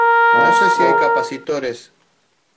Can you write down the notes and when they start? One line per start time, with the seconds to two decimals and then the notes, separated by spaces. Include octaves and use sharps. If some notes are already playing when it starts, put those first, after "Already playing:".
Already playing: A#4
0.32 B1 A#2
0.76 C#2 C#3 E3 A#4